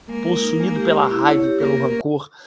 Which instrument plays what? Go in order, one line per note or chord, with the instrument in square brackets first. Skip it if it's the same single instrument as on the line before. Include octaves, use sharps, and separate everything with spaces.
[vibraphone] G#3 [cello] A#3
[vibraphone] A#4
D#4
G#3
G4
C#4
E4
C#5
G4
[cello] A#3 [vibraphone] C#4
[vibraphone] A#4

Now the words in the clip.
possuído pela raiva, pelo rancor,